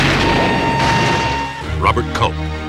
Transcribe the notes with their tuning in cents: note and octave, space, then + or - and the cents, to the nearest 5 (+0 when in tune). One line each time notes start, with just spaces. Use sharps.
A#5 -25